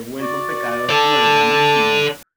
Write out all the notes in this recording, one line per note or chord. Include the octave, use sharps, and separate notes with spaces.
F#4 D5
A4 D5 A5